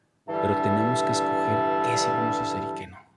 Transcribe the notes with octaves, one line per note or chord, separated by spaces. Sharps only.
G2 D3 E3 G3 E5 A5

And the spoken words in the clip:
Pero tenemos que escoger qué sí vamos a hacer y qué no.